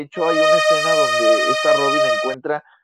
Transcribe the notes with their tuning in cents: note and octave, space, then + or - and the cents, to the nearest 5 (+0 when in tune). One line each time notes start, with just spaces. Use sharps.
D#5 -10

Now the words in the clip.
hecho hay una escena donde esta Robin encuentra